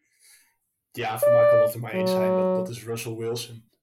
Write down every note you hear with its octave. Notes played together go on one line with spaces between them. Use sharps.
D5
F#3